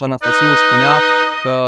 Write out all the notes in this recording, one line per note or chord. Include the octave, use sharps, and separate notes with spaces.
D#4 B4 D#5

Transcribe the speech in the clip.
Anastasiu spunea că